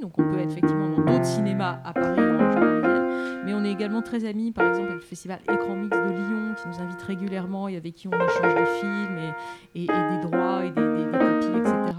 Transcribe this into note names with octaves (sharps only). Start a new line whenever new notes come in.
D#3
D#3
D#3
C3 F3
C4 F4
A#3 D#4
A#3
G#3 C4
F4
A#3 D#4
C4 F4
F4 A#4
F4 A#4
F4 A#4
A#4
C5
A#4
C5
F4 A#4
F4 A#4
D#4 G#4
C4 F4
A#3 D#4
C4
A#3 D#4
A#3
G#3 C4